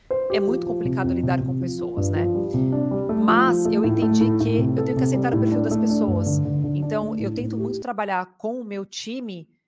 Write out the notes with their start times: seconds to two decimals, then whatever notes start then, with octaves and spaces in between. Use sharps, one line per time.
0.11 C5
0.30 G4
0.47 F3
0.66 F3
0.85 C3
1.04 F2
1.23 C3
1.41 C3
1.60 F3
1.78 F4
1.97 G2
2.15 F3
2.35 G3
2.54 C3
2.72 D4
2.91 G3
3.09 A3
3.28 F3
3.47 F3
3.65 A3
3.84 A2
4.02 A3
4.21 A2
4.40 A2
4.58 C3
4.78 A4
4.96 C3
5.14 G3
5.33 A2
5.52 D4
5.71 A3
5.90 D4
6.07 G2
6.26 D3
6.45 D3
6.64 D3
6.82 D4
7.01 A3
7.19 A2
7.38 A2
7.58 G4